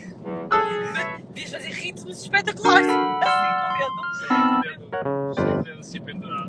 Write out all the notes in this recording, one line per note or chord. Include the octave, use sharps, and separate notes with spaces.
E2
G#4 A4 E6 F#6
B4 C#5 E5
D4 F#4 A#4 F#5
A4 F#5 B5
D5 F#5 C6 E6 F6
C6
F6
B3 C4 D#4 A5 B5 E6
A#4 C#5 F#5
C#3
G1 F2 F4 B4 D5 G5